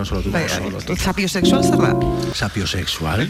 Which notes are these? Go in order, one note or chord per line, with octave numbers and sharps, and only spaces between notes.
C3 F#3 A3 C#4 E4 F4